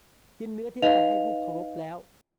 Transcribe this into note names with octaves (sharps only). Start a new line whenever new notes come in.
D#4 B4 D#5 F5 F7